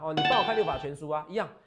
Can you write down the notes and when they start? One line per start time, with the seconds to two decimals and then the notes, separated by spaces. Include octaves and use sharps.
0.17 F#5
0.25 A5
0.32 G5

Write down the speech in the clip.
哦，你帮我看六法全书啊，一样。